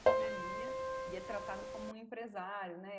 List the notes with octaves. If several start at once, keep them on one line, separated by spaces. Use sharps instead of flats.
C5